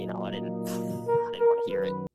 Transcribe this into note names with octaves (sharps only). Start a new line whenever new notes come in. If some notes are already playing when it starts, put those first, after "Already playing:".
Already playing: A#2 F#3 A#3 D#4
A#4
A#4
F#2 D#3 F#3 B4